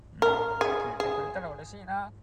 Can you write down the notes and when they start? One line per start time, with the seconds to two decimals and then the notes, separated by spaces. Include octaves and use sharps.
0.22 A#4
0.61 G#4
1.00 G#4